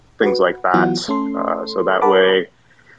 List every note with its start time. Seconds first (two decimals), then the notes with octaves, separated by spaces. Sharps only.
0.23 F#4 B4
0.74 E3 F#3 B3 F4 F#4
1.08 A3 C#4 A4 C6
2.02 A#4 B4 F#5 A5 B5 D6